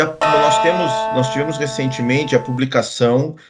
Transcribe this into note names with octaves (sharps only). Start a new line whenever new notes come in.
A3 D#5